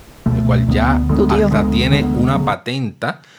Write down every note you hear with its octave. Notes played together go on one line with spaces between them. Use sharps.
C#2 B2 A3
D2 D3 G#3 B3
D2 D3 G#3 B3
D2 D3 G#3 B3
D2 D3 G#3 B3
C#3 F#3